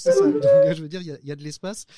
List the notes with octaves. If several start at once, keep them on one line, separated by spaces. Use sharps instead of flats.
C5
G4
D4
A4
C#5